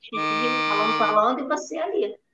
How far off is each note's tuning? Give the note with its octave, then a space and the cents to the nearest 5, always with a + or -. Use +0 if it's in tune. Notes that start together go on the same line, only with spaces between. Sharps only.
D#3 +0 D6 +25